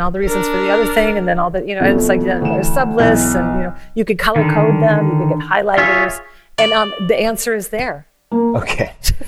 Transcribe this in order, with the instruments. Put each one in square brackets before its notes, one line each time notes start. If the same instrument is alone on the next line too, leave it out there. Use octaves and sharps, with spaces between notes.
[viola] D4 A#4
[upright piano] F2 B2 A3
D2 E3 E7
B1 E2 E3
[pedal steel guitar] D3 D#3
F4 G#4 C#5 E5
[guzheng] D5
[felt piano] A#3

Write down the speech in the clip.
all the reasons for the other thing, and then all the you know, and it's like then there's sublists and you know, you could color code them, you could get highlighters, and um, the answer is there. Okay.